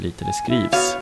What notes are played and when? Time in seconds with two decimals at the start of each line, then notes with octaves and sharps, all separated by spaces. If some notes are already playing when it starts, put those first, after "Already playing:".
0.22 G#5
0.49 E4
0.72 B3 F#4 C#5 F5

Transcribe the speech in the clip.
lite det skrivs.